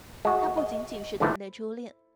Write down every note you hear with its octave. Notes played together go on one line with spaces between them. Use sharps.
G#3 F#4
D#5
G#2 D3 E3 F3 A3 E4